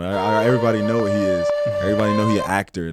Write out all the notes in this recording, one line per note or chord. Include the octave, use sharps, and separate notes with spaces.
A#4
D5
D5
D5
C5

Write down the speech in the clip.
I, I, everybody know what he is. Mm-hmm. Everybody know he an actor.